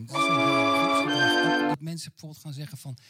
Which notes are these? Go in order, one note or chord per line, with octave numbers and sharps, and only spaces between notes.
C#4 E4 G#4 D6
B3 D4 F4 A4 G6